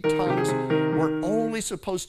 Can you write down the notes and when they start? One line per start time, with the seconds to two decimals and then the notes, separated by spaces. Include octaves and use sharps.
0.04 D#3 A#4
0.27 C3 G4
0.37 G#4
0.48 C3
0.70 D#3 A#4
0.92 D#3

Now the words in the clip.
tongues were only supposed